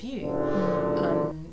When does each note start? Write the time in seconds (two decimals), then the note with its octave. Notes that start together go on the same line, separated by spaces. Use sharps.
0.21 F#1 A#2 D3